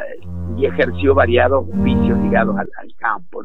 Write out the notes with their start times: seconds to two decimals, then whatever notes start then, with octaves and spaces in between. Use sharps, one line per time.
0.21 F2
1.72 F#1 D#2 G3 A#3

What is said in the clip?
y ejerció variados oficios ligados al, al campo.